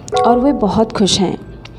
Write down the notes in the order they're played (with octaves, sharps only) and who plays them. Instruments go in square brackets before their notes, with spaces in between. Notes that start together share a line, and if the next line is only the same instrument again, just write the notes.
[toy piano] G#4 B4 F#5 C#6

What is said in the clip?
और वे बहुत खुश हैं।